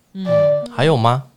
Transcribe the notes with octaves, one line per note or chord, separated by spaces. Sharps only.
D5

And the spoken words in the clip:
嗯，还有吗？